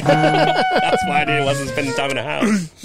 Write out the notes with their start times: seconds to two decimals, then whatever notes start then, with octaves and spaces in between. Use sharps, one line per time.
0.02 C#3
0.05 D#3 F#5
1.01 F#3
1.10 F3
1.17 D#3
1.26 C#3 F5
1.46 C3 F5
1.51 C#5
1.66 A#2 C5
1.86 A#4
2.05 C5